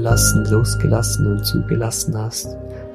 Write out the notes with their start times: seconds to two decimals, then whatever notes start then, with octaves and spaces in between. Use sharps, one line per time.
0.09 G#1 G#2 F6